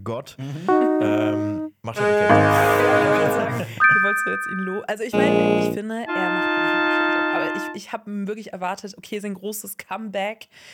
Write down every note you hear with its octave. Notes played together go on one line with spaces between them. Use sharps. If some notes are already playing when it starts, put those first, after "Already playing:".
D#4 F#4
G#3
G#1
D#6 G6 A6 D7
A#1 G#3
D#4 F4 A5